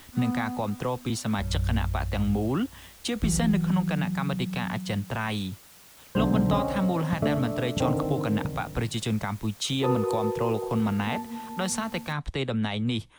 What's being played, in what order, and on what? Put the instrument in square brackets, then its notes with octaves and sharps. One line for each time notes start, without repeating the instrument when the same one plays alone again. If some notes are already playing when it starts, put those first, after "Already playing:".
[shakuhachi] B3
[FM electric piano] A#1 F#2
[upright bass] E3 F#3
[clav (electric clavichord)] B1 D3 C5
C4 C#4 D#5
A3 D4 E5
D3 D#3 C4
[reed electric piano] F#4 A#4 B4 A5 D#6
A#3 A5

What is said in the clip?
និងការគ្រប់គ្រងពីសមាជិកគណៈបកទាំងមូលជាពិសេសនៅក្នុងគណៈកម្មាធិការអចិន្ត្រៃយ៍លោកបន្តថាមូលហេតុដែលមន្ត្រីជាន់ខ្ពស់គណៈបកប្រជាជនកម្ពុជាមិនគាំទ្រលោកហ៊ុនម៉ាណែតដោយសារតែការផ្ទេរតំណែងនេះ